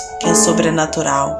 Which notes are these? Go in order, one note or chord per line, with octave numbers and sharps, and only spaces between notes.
A2 G#3 A3 D4 G#4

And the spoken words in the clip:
que é sobrenatural.